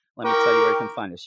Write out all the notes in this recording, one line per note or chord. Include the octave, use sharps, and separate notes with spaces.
A#4 G5 C#6 D6